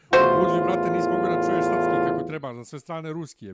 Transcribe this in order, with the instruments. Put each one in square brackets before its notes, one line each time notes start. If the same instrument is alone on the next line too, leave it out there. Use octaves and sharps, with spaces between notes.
[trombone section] E2 A2 F4 [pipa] A3 F#4 C5